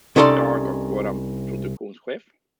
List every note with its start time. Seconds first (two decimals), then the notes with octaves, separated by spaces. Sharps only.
0.16 C2 C#4 D#4 A4 D5 C6